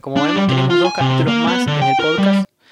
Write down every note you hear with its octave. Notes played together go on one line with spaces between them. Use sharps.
D4
G3
C3
F4
G#5
C3
A#3
B3
D3
G5
A#4
G3